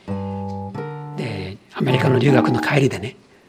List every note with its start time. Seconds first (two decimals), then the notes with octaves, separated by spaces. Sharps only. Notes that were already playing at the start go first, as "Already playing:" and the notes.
0.08 G2 G#5
0.74 D3 A#4
1.90 A2 C3 F#3 G4 C#5 A5
2.27 A#3 D#4 G5 G#5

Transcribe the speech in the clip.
でアメリカの留学の帰りでね